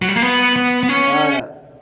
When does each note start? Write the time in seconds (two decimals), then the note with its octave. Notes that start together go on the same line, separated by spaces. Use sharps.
0.02 F#3
0.08 G3
0.16 A#3
0.22 B3
0.56 B3
0.83 B3
0.89 C#4